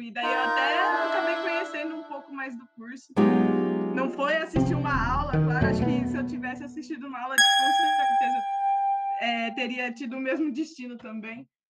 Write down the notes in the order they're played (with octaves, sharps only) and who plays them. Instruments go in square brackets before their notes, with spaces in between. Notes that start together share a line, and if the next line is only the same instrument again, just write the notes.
[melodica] D#4 F4 [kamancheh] A#4
[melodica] D4 [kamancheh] E4 E5
[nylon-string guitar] F#3 G#3 B3 D#4 F4 G4
[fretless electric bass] C3 F3 C4 C#4
D#1
D#3
E2 B2 F#3 A3
B3
[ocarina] G5 [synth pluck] G#6